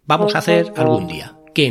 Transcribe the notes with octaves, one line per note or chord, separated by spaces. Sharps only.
G#3
G#3
D#3